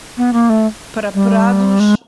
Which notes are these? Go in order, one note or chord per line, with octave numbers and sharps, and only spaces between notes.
B3
A#3
A3
G3
G#3